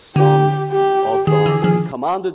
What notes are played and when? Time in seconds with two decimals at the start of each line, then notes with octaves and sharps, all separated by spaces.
0.16 D3 G4
0.72 G4
1.27 D#3 G#4
1.46 D3 E3
1.64 D#3 F3